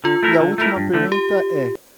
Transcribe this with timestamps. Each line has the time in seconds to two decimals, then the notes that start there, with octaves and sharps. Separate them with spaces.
0.04 D3 F4
0.23 A3 E4 A#4
0.40 D3
0.58 A3 E4 A#4
0.76 G2
0.94 D3 A3
1.12 G4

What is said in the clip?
E a última pergunta é: